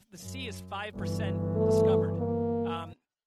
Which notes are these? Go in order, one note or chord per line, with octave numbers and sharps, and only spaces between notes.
F#2
G1 E3
A3
A#3